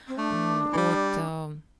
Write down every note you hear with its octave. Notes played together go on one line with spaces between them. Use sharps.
C4
A3 D4
E3
G3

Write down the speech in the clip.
от, э,